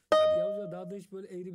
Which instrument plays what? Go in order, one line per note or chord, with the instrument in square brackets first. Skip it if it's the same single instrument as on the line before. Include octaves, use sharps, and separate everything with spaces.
[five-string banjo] D#5